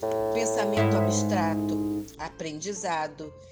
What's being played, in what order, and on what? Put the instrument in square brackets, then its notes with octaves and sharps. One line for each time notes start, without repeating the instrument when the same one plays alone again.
[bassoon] A2
[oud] G#2 E4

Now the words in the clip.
pensamento abstrato, aprendizado,